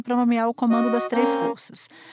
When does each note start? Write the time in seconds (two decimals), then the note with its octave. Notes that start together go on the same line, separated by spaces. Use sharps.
0.70 F#4 D#5
1.13 A#3 C4 C#4 G6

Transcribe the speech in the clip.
para nomear o comando das três forças.